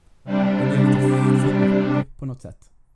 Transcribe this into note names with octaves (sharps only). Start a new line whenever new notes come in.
C3 G3 D4